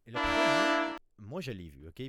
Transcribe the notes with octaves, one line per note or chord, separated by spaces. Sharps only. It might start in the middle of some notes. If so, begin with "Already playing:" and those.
A#3 D4 E4